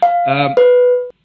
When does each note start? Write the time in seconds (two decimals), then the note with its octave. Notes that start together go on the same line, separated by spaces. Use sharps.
0.02 F5
0.57 B4